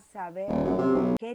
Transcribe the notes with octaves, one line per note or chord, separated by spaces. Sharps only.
D#1
F#2
C3
B1